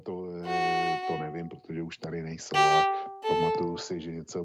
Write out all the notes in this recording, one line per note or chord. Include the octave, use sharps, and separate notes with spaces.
F#4
G4
A4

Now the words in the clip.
to, eh, to nevím, protože už tady nejsou, ale pamatuju si, že něco